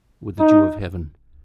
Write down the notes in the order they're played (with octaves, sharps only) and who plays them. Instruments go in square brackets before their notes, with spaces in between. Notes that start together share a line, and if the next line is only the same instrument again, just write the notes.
[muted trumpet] D#4